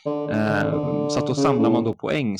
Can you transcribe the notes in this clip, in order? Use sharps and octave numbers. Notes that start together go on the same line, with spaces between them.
D3
D3
D3
D3
C#3
A2